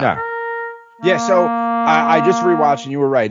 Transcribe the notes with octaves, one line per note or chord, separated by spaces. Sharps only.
A#4
A#3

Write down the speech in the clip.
No. Yeah, so I, I just rewatched and you were right.